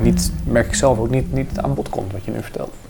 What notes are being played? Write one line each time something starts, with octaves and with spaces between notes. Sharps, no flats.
F3
D#3
G3
G#3
G3
F3
G3